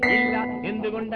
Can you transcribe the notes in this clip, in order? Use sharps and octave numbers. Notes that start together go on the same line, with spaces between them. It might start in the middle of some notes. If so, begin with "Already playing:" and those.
B3 B6 C7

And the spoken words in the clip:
ഇല്ല. എന്തുകൊണ്ട്?